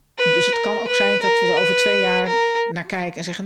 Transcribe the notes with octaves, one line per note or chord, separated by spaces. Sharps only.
B4
A#4
B4
A#4
B4
A#4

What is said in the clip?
dus het kan ook zijn dat we er over twee jaar naar kijken en zeggen,